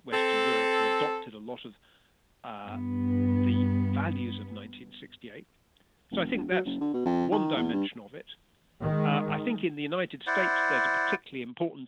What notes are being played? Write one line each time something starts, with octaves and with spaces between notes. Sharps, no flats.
C4 A4
G2 B3
F1
E1
F#3
F#1
D3
B2
F2
D#3
E2
G2
D#3 G#3
E4 C5 D5 F#5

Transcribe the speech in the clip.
Western Europe have adopted a lot of uh, the values of 1968. So I think that's one dimension of it. Uh, I think in the United States there's a particularly important